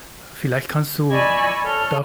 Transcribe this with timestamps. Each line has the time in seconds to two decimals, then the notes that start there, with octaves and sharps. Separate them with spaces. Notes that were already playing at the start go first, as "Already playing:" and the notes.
1.11 D5 D#5 G#5 B5 C#6 E6
1.64 A4 C#5 F6 G6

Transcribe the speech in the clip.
Vielleicht kannst du da